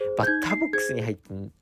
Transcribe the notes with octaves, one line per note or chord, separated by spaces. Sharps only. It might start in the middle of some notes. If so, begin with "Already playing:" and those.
Already playing: G#4 C5
G6
D#4 G#6
C7
G#4 C5 G#6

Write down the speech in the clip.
バッターボックスに入って